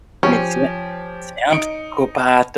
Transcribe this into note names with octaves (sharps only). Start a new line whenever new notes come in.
F3 C#4 G4
D#4 C#7 D7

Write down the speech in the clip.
Mais c'est un psychopathe.